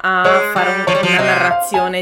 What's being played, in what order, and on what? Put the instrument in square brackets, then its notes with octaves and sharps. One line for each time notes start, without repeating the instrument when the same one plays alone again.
[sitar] G#3 [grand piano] C#5
[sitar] G3
[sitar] F3 [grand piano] C#5
[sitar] G3
F3
[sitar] C3 [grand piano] D#5
[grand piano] F5
G#5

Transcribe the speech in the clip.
a fare un- una narrazione